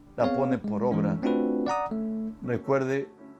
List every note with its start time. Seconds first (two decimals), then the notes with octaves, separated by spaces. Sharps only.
0.21 B3 C4 G#4 C#5 F5
0.64 G#3
0.91 E3 G#3 C#4
1.22 A3 C4 D4 F4 F#4 B4
1.67 D5 F#5 A#5 D#6
1.91 A3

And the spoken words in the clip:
la pone por obra. Recuerde,